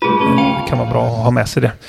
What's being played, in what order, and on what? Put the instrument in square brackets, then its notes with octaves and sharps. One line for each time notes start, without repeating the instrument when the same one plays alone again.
[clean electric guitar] C2 A2 B4 [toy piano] F4 G#4
[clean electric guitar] A3 C#4
[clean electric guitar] F5 [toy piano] G5
[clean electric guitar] B2